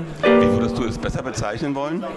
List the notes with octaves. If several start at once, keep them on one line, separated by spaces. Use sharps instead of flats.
A#3 G4 B4 D5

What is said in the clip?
Mhm. Wie würdest du es besser bezeichnen wollen?